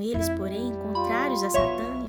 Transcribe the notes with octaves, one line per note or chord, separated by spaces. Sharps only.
F2 A3 E4
G3
F4 B5
B1 B2 C#5 E5 C#6